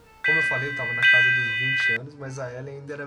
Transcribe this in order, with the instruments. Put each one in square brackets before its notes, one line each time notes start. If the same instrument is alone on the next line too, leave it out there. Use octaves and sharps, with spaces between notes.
[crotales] G6 B6 D#7 F#7
G6 B6 D#7 F#7
G6 B6